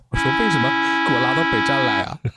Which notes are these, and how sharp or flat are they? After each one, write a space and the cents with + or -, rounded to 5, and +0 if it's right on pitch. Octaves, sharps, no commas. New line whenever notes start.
C#4 +0 E4 +0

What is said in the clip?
我说为什么给我拉到北站来啊？